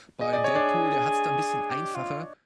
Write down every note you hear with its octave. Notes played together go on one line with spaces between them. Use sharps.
G#4 D#5
D5
C#5
D4 D5
G4
F4